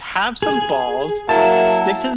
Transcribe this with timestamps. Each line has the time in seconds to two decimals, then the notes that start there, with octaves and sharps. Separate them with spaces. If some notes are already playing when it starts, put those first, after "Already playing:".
0.42 G#4
1.29 F#3 A#3 E4 A5